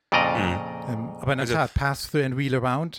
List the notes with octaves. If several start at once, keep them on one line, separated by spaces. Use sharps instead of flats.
F2 A#2 C#3 D5 D#5 A#5